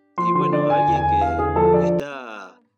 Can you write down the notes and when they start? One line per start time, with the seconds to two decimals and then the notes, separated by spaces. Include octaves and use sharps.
0.18 F3 C6
0.35 D3 C6
0.53 D3 D5
0.70 D3 G#5
0.87 E2
0.96 G#5
1.04 E2
1.21 E2 F5
1.39 D3 G#4
1.56 F3 A4
1.73 F3 D5